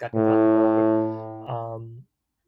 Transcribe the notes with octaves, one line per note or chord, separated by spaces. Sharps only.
A2